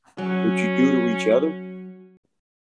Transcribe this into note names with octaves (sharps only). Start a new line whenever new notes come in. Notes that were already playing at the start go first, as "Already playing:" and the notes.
F#3 C#4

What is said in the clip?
what you do to each other.